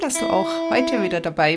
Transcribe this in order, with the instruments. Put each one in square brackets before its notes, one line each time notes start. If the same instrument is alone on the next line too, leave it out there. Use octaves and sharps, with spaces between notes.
[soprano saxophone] E4